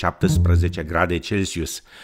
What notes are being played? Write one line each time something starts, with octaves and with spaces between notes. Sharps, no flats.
F3
D#3
F2